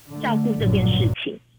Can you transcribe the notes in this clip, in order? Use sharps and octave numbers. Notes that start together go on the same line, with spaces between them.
D3 A3
A1 G2 A#2 D3 F#3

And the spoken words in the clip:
照顾这件事情